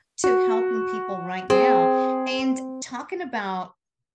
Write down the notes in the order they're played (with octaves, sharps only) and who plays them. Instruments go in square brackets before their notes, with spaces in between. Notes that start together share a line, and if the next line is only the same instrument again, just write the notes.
[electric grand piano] F#4
[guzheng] C4 [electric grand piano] G#4